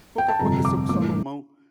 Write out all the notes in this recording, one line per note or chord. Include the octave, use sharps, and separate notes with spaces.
G5
A5
G1 F2 C3 A#5
D6
A1 G2 E3 A#3 D6